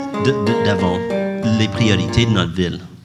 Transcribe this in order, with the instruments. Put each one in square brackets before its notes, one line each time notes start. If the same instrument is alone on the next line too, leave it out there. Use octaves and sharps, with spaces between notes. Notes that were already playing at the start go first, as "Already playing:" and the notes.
Already playing: [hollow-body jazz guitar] C#4
G#3
A#3
A#3
G3
G2
A#2
A#2